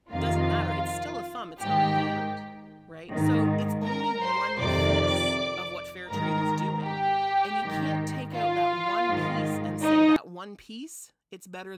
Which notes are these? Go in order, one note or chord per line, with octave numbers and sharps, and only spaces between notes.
F2 C3 D#3 F4 F5
G#2 D#3 G4 G5
G#2 D#3
A#4 A#5
C5 C6
F2 C3 D#3 D5 D6
G#2 D#3 A#4 A#5
G4 G5
G#2 D#3
F4 F5
G#2 D#3
D#4 D#5